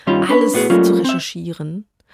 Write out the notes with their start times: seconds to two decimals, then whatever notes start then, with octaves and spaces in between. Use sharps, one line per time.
0.07 G2 D#3 G3 C#4 F4 C6
0.29 C#4 D4 B4
0.54 A2 B3 F#4 G#4
0.70 F#3 G3 A3 A#3 C#4 F4
1.05 C4 E5